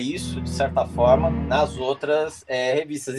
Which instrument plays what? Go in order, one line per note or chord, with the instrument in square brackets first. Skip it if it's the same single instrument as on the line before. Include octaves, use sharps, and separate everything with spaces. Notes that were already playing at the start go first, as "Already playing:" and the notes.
[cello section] E2 B2 F#3
D#2 C#3 E3 G3 A#3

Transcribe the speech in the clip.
isso, de certa forma, nas outras é, revistas.